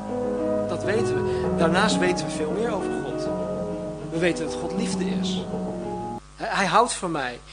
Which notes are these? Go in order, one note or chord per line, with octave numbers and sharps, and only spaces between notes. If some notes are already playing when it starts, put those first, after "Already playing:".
Already playing: G#1
B3
G#2
D#4
G#2
G#2
B2
F#4
E1
E1
B1
B1
A#1
C#4
D#3
D#3
F#1
A#3
D#3
F#4
C#3
D#4
F#1
G#3
A#1
D#4
D#3
D#3
D#2
B3
D#2
D#2
F#2
F#2
G#2
F#4
B1
B1
A#2
G#4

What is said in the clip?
Dat weten we. Daarnaast weten we veel meer over God. We weten dat God liefde is. Hij houdt van mij.